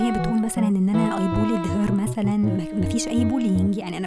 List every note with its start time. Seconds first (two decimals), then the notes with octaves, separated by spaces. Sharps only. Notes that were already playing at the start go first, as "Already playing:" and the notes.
Already playing: F#4
0.19 E3
0.56 F#3
0.94 E3 E4
1.32 G#2
1.68 F#2
1.88 B2
2.06 B2
2.24 B2
2.43 A2 D#4
2.81 F#2
3.17 F#2
3.55 F#2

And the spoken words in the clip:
هي بتقول مثلا إن أنا I bullied her مثلا ما فيش أي bullying يعني أنا